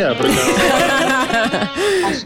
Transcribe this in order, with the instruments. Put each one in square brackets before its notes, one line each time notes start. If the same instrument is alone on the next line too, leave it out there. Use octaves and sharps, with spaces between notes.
[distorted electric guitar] A#3
[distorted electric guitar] B3 [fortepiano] G4 A4
[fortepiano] G4 A4
B4 C#5
[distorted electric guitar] B3 [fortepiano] B4 C#5
[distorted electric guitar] C4 [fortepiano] C5 D5
[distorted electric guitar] C#4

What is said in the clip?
há, por acaso. Acho